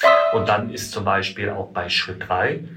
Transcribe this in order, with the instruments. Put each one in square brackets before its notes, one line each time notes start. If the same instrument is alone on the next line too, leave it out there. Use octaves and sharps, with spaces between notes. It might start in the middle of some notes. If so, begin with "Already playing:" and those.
[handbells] D5 E5 C6 D#6 E6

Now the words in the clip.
Und dann ist zum Beispiel auch bei Schritt drei